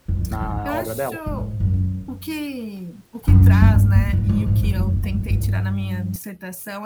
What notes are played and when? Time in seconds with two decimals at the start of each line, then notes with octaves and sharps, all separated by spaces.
0.08 F2
0.26 G2
0.42 F2
1.26 G#2
1.60 F#2
3.28 F#2
3.62 G2
3.95 G2
4.13 G2
4.29 G#2
4.47 G2
4.63 F2
4.80 F#2
4.96 G#2
5.14 G2
5.30 G2